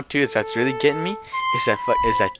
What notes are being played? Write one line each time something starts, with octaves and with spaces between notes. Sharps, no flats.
A4
C6
B5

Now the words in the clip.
too is that's really getting me is that is that